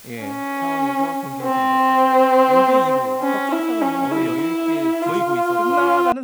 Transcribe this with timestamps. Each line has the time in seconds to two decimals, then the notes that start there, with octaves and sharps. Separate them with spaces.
0.24 C#4
1.43 C4
3.22 C#4
3.52 E4
3.82 C#4
4.12 E4
4.42 E4
5.02 F4